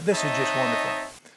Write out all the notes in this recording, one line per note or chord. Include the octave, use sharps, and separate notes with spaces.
C4 D#4 C#5 D#5 E5 A5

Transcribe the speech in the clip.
This is just wonderful.